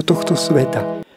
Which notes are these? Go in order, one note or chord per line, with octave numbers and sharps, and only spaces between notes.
E3 G#3